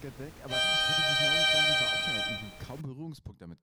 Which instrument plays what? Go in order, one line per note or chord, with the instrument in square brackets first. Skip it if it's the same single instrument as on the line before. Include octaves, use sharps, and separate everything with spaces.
[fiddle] D#5 G5